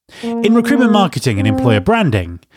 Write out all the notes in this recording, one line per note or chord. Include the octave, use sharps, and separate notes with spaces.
A#3
A#3
C4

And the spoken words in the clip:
In recruitment marketing and employer branding,